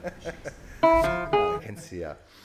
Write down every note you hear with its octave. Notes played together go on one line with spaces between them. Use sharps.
E4
F3
G#4